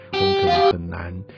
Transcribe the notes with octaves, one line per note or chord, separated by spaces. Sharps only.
G4
F4
G4